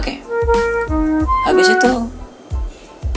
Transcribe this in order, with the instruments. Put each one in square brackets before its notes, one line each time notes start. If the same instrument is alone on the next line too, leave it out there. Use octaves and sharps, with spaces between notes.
[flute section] A#4
A#4
D#4
C6
F#4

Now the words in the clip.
Okay. habis itu